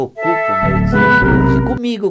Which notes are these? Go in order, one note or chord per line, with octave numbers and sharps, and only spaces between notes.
A4 E5
D1
C#3 G#3 B3 B5 F#6
B1 C3 C#4 A#4